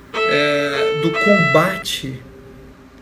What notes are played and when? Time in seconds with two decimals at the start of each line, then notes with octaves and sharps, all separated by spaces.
0.13 A4 E5
0.73 A4
1.14 E5